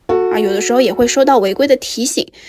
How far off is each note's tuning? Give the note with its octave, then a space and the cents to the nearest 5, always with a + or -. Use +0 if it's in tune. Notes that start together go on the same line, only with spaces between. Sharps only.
F#4 -15 A4 +20